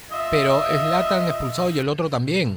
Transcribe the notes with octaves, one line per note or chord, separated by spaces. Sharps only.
F4 D#5 E5